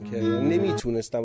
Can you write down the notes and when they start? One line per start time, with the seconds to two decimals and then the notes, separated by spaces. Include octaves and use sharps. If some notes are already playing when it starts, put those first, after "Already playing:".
Already playing: G#2 G#3
0.19 E4
0.43 A3
0.51 G#3
0.59 A2 A3
0.64 G#4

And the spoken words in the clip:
که یعنی نمی‌تونستم